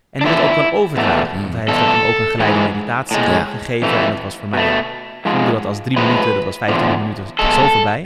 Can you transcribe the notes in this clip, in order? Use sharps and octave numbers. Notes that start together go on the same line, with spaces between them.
D4
E2 D3 F3 A3 E4
E2 B2 A3
E2 B2 A4
G#2 E3 G#3
A2 G#3
F2 E3 A3
B2 A3
G#2 F3 G#3
A2 F3 G#3 B4
E2 D3 F3
B2 G#3 A4